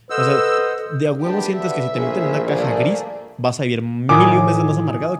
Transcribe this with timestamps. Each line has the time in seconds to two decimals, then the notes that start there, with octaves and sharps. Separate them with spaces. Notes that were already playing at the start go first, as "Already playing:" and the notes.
0.10 A4 B4 C5 D#5 F#5 E6
1.22 A#2 A3 B3 D4 G4
1.58 D3 F#4 B4 E5
1.94 A#1 B2 A3 G#4
2.46 G2 F3 A3 A#3 G#4 D5
4.09 A2 D#3 F3 G#5 D6 D#6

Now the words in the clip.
O sea, de a huevo sientes que si te meten en una caja gris, vas a vivir mil y un veces más amargado